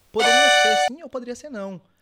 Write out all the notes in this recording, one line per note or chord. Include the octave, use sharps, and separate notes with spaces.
D5 F#5